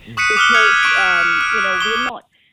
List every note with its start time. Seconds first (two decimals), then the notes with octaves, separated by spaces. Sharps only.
0.17 C#6 D#6 F#6 B6 C#7 D#7
0.36 D6 D#6 F6 F#6 G7
0.54 F6 G#6 C#7 F7
0.83 C#6 D7
1.41 F6
1.80 D6 G7